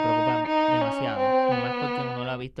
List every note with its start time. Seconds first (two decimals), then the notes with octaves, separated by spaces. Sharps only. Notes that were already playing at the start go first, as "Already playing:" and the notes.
Already playing: D#4
0.47 D#4
0.81 C#4
1.17 C4
1.51 B3